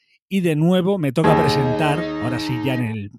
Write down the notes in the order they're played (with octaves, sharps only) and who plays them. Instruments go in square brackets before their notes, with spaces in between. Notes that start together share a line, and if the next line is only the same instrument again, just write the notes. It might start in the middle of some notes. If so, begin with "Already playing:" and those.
[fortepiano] D#2 [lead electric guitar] D#4 [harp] G#4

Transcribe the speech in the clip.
Y de nuevo me toca presentar, ahora sí ya en el